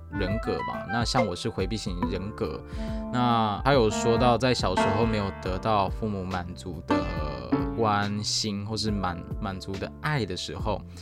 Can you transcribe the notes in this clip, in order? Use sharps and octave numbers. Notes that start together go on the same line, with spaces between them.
D4
E5
B3
B5
A3
G5
C5
B3
A3
A3 A#3
A3 A#3
D4
C#3 A4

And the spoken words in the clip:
人格嘛，那像我是回避型人格，那他有说到在小时候没有得到父母满足的关心，或是满满足的爱的时候，